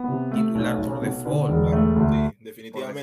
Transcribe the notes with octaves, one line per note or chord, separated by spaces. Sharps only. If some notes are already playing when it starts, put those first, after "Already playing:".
Already playing: B3
C3
A3
B1
B1
B2
D3
E1
A3
D2